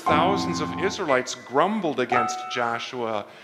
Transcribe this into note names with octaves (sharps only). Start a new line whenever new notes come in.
A1 F2 F#5 C6
B6
F#5 D#6 E6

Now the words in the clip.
thousands of Israelites grumbled against Joshua